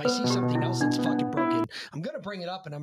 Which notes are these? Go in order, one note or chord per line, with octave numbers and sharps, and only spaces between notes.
B3 B4
B2
G4
B2
E4
B2
B2 D4
B3
D4
B3
E4